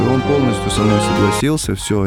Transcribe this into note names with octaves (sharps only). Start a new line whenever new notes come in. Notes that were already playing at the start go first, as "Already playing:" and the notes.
Already playing: G2 F3 G4
G2 F3
G#2 F3 G#4
C5
A#4
G#4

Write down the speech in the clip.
И он полностью со мной согласился, все.